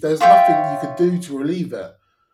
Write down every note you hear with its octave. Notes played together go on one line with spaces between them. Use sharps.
F4 C#5 E5 G5